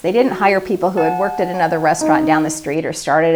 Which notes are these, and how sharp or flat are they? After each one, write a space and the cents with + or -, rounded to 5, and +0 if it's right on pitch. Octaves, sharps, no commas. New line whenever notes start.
F#4 +0 E5 -40
F#5 -25 A5 -30
D#4 +0 D#5 -10